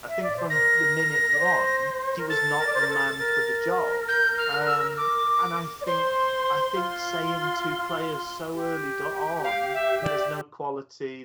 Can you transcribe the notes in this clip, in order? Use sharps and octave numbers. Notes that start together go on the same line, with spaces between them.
E5
D5
C5
A#4 A#6
D5
C5
A#4
A4 A6
A#4
D5
C5
A#4
A4
A#4
G6
F6
E6
D6
D5
C5 C6
F4
G4
F5
E5
D5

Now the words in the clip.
I think from the minute one, he was not the man for the job. Um, and I think I think saying to players so early on, there's no quality,